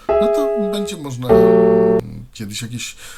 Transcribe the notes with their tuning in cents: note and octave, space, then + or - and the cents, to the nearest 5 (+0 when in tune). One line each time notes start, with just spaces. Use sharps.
G#4 -10 E5 +0
F#3 +0 A3 +30 G4 +0